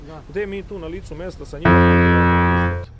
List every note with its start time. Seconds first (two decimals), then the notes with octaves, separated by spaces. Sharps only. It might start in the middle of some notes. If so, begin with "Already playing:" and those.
1.65 F2